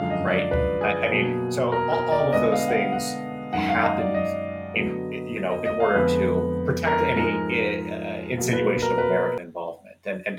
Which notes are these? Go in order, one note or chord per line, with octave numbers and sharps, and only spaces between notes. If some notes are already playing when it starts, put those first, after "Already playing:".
Already playing: F#2 D3 F3 G#3 F5
D#5
D5
B4
G#4
B2 F#3 A#3
A#4
A#4
D5
D3 G#3 B3 D#5
F5
F#5
F5
F#5
F#2 D#3 G#3 F#5
F5
D#5
D5
D#5
D3 F#3 B3
D#5
D#5
F5
F2 D3 G#3 B3 B4
A#4
G#2 F3 G#3 A#4
B2 F#3 A#3
B4
A#4
B4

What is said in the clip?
Right? I, I mean, so all, all of those things happened in you know in order to protect any uh, insinuation of American involvement and, and